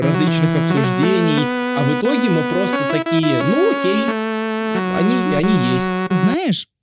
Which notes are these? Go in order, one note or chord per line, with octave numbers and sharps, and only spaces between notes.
E3
F#3
E3
F#3
A3
F#3
A3
B3
B3
C#4
E4
E4
E4
C#4
A3
F#3
F#3
F#3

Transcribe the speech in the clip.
различных обсуждений. А в итоге мы просто такие, ну окей, они, они есть. Знаешь,